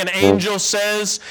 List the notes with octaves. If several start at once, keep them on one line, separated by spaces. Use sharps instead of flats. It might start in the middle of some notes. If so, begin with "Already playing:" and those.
G2